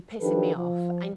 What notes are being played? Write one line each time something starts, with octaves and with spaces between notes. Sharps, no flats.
D#3 F3 D4 G4 A4 B4
F3